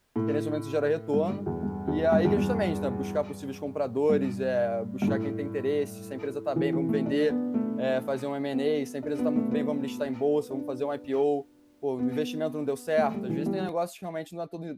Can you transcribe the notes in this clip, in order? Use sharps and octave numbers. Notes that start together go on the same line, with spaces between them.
A2
G2
G2
E2
G2
E2
G2
E2
G2
G2
G2
A2
E3
E3
A3
D4
B3
A3
B3
D4
B3
A3
B3
D4
B3
A3
G3
E3
G3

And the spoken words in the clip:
que nesse momento gera retorno, e é aí que justamente, né, buscar possíveis compradores, é, buscar quem tem interesse, se a empresa está bem, vamos vender, é, fazer um M&A, se a empresa está muito bem, vamos listar em bolsa, vamos fazer um IPO, pô, o investimento não deu certo, às vezes tem negócios que realmente não é todo,